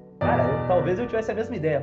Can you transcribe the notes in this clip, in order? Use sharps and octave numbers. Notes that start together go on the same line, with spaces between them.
E2 B2 D5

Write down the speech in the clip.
Cara, eu, talvez eu tivesse a mesma ideia.